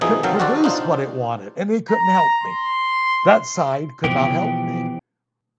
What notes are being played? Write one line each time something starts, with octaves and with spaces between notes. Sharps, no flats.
B2 E3 F3 D#4 G#4 A4
C2 D#3 F#3 A4 F5 G5
D4 F#4 G4 A4 C5 D5
D4 D#4 F4 C5
A#5
C6
B2 E3 F3 G4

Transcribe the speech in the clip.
couldn't produce what it wanted, and it couldn't help me. That side could not help me.